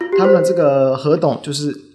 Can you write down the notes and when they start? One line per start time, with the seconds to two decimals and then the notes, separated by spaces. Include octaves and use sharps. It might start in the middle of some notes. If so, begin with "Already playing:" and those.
0.01 F4
0.13 G4
0.24 C5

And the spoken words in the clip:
他们的这个何董就是